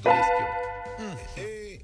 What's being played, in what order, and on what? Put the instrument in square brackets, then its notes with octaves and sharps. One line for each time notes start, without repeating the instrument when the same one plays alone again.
[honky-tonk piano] B4 F5 A5